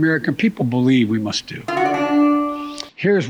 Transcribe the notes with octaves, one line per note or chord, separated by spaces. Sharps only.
F4
F#4
D5
D4